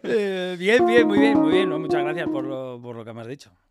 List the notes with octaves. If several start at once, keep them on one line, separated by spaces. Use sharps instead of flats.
F4
D#4
C#4
D#4
F#4
F4
D#4